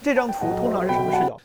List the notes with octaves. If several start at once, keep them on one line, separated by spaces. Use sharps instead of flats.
A5
G5
B1 D#5 F#5
C5 E5
B2 F#3 G5 B5
F#5 A5